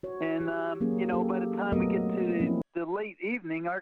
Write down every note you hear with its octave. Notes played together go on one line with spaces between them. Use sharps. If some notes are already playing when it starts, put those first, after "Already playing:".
F#4 C#5
G4
F#3 A#3 C#4 G#4
G4 A4
F#3 A3 B3 A4 A#4 D#5
F3 A3 A#3 C4 C#4 E4